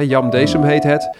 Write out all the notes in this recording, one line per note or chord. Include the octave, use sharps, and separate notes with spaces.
D5 E5 C#6
B3 C4 D4 E4 C5
E5 F#5